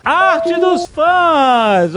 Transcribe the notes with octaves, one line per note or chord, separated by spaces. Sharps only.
E5
F4
F5